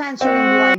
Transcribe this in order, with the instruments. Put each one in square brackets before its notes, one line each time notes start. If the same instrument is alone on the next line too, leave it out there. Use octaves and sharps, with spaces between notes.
[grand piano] C4 [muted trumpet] F#4